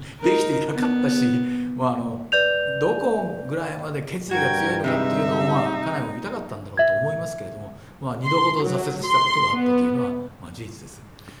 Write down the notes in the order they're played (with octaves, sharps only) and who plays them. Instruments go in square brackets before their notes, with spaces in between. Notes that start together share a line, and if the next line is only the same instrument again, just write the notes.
[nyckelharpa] D#4 A#4
B3
[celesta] B4 D5 G6 F7
[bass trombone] G2 [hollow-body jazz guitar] F#4 [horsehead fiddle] A#4 G5 [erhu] G#6
[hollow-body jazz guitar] C3 G3 G#3 [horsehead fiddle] D#4 [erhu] E5
[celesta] E5 G#6
[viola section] C6
F#3
C6
B3